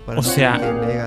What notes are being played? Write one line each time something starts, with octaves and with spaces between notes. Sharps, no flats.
C4 F4 C#5 F#5
A#3 D4 F#5 G5
A#3 G4 G#4 F5
D5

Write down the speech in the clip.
para O no sea- que Lega